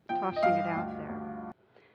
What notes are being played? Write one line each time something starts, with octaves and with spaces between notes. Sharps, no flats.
F3 G5
D#5
G2 F5
D2
D2